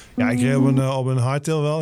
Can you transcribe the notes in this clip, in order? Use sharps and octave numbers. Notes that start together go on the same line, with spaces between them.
B3
C#4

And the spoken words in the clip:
Ja, ik reed op een, eh, op een hardtail wel.